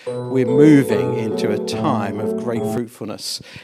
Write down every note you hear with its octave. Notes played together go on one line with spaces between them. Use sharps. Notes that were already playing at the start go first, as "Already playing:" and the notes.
B2 B4
F#3 A3 A4
B2 G#4
F#3 A3
A2
F#3 A3
A2 G#4